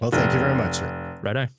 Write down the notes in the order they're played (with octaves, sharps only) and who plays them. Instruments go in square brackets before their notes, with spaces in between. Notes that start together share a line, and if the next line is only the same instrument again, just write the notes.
[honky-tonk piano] F1